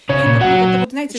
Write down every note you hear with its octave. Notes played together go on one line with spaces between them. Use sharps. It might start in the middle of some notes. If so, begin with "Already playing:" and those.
C#3 C#5
A#2
F#3 F#5